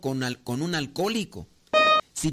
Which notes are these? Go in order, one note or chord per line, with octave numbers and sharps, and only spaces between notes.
D#5